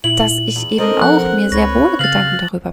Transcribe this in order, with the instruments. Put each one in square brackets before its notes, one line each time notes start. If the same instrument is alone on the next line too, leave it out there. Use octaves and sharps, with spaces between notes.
[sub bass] A#2 [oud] E4 [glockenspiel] F#7
[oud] E2
[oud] C4 D4 A4 [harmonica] A#4 D#5
[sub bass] F3 [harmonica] A#4 F#5 [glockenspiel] F#6
[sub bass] C#2 [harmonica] B4 C#5 [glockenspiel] A#6
[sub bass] C#3 [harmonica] F5 [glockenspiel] A6 F#7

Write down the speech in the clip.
dass ich eben auch mir sehr wohl Gedanken darüber